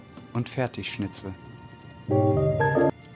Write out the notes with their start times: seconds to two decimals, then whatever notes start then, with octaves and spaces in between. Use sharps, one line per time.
2.08 G#2 B2 D#4 G4 C#5
2.33 D#2 D3 D#5
2.59 C#3 A#4 A5 G#6
2.75 C#4 F4 A4 A#4 D5 D#5